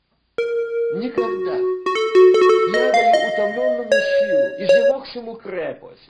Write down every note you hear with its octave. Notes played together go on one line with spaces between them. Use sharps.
A#4
F#4
F#4
A4
F#4
A4
F#4
A4
D#5
F5
D#5
C#5
C#5